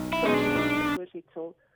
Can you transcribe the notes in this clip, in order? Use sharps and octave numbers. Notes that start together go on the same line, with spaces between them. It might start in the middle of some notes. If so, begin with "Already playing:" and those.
Already playing: B1
E4
B2 G#3 C#4 D#4
D4
B1